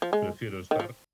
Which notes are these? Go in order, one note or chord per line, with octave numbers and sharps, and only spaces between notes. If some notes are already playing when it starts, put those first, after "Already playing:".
F3
G#3
D#3
F3